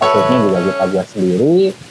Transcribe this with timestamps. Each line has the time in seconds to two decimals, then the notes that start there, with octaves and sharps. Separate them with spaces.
0.02 F#4 A4 B4 C#5 E5
0.55 C#4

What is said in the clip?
passwordnya juga kita buat sendiri.